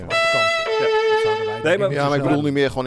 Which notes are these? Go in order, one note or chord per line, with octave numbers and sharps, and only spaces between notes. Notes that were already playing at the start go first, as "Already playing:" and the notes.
E5
A4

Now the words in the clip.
vanaf de kansel. Ja. Dat zouden wij Nee, denk ik maar- niet Ja, maar ik bedoel nu meer gewoon